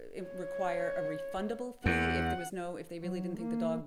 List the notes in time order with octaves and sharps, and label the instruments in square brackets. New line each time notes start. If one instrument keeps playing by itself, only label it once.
[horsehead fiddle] C#5
[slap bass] E2 [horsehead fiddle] F#5
[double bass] F#3
A#3